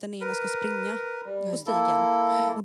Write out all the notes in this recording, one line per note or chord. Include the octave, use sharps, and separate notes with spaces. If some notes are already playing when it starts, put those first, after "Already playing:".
A#4 B4
G3
A#3 E4 A4